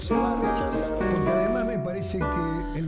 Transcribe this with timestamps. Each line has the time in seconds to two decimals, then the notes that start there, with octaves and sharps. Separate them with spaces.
0.11 A#3 B3 C#4
0.42 D#4 G4 G#4 A#4
0.73 D#3 C5
1.00 G3 F#4 C#5
1.26 E4 D5
2.21 D4 B4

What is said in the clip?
se va a rechazar, porque además me parece que el